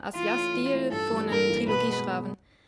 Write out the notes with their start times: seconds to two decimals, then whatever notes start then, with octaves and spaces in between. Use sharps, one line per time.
0.15 E3 F4
0.34 A3 C#4 E4
0.54 E3
0.73 A3 C#4 E4
0.92 G2 A4
1.11 E3 G3 A#3
1.30 G2 A#4
1.49 E3 G3 A#3
1.68 B2 B4
1.87 G#3 B3
2.06 B2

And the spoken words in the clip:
as Jastil von en Trilogie schraven.